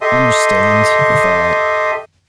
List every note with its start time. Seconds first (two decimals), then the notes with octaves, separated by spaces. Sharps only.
0.01 G4 A4 D#5 E5 C6 D#6